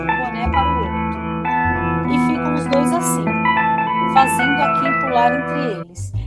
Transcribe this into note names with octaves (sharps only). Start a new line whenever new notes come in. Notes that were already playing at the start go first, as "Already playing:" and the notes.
Already playing: E3
A5
A3
E3 B5
A3
E3
B3 A5
E3
B3
E3
B3
E3
A3
B5
E3 A5
A5
A3 B5
E3 A5
F#5
A3
E5
E3
E5
B3 D5
E3